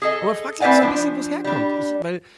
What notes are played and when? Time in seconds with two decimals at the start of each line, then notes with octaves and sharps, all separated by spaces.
0.02 G#4 A4 D#5
0.60 C4 E4 B4 D5 F#5 G#5
0.82 F3 D4
1.44 G3 D4